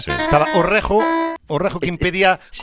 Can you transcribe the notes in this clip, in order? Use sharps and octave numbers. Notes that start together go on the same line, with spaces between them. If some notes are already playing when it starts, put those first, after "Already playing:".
F4
D#4
E4
D#4
E4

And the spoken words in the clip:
Sí, sí. Estaba o rejo o rejo que impedía sí.